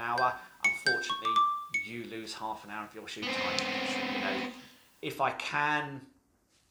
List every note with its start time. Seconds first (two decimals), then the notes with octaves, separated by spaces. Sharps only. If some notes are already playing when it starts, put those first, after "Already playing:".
0.18 G6
0.64 C#7
0.87 G6
1.10 C#6
1.25 D6
1.36 D6
1.74 C#7
3.23 B3 C4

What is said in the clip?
hour, unfortunately you lose half an hour of your shoot time. Yeah, sure. You know, if I can